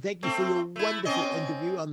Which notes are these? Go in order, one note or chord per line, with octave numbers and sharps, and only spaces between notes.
A3 C4
A3 E4
C4 C#4 D#5